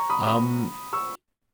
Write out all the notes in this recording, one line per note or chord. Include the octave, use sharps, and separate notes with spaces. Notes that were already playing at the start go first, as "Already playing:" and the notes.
Already playing: A#5 C#6
B5 D#6
B5 D#6
C#6 E6